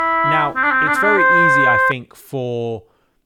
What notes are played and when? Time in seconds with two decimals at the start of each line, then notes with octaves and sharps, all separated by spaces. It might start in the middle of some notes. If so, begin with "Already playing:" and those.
Already playing: E4
0.56 C4
0.63 D4
0.71 C4
0.88 D4
0.95 C4
1.03 D4
1.17 C5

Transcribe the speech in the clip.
Now, it's very easy, I think, for